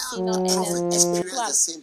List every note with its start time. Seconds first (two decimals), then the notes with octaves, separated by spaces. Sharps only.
0.16 F#3
0.65 F3